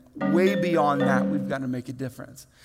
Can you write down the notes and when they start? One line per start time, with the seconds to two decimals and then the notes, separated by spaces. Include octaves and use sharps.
0.21 G3 A#3 C#4 C#5
0.47 C5
0.74 B4
0.96 B4
1.00 G3 A#3 C#4 C5